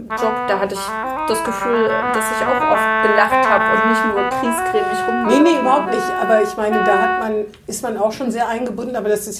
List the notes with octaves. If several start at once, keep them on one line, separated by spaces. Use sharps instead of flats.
A3
B3
G3
A3
C4
D#4
E4
G3
G3
A3
A3
B3
A3
B3
D#4
A3
C4
A3
A3
B3
C4
E4
F#4
F#4
D#4
E4
E4
F#4
F#4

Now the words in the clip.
Job, da hatte ich das Gefühl, dass ich auch oft gelacht habe und nicht nur kriescremig Nee, rumgelaufen nee, überhaupt bin. nicht. Aber ich meine, da hat man, ist man auch schon sehr eingebunden, aber das ist